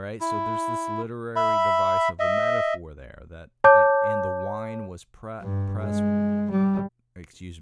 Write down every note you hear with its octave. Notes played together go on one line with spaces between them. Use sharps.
E4
E5 B5
D#5 E5
C#5 A5 D6 G6
G2
G#3
G3